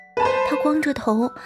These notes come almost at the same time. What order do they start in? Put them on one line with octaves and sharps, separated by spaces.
B4 A5 B5 C5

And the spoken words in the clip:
她光着头，